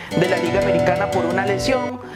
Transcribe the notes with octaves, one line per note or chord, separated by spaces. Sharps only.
B3 D4
B2 E4
D4
B2
E2
F#3
E2
B2
E2
D3
B3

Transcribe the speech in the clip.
de la Liga Americana por una lesión.